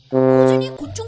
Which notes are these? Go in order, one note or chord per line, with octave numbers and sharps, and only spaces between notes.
C3